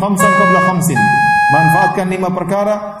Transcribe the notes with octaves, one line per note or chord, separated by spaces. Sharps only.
C#5
G#5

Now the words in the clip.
khamsan qabla khamsin. Manfaatkan lima perkara